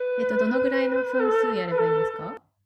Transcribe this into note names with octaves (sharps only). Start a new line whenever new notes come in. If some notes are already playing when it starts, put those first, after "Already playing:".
Already playing: B4
A4
B4
A4